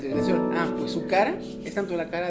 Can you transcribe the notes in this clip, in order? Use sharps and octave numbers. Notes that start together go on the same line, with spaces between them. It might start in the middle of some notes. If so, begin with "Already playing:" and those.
F#3 B3 D#4 E4 A4 D5